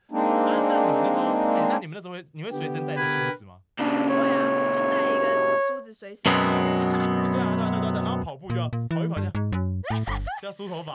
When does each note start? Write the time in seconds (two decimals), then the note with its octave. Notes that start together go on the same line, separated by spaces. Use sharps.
0.11 G#3 A#3 C4 D4 D#4
2.51 D3 B3 G4
2.97 A#4 B4 G#6
3.80 A#2 C#3 D4
4.09 C#5
6.26 F#2 B2 F#3 G#3 B3 C4
8.50 A#2
8.73 A#2
8.91 E3
9.17 G2
9.35 G#2
9.53 F#2
9.91 A2
10.08 G1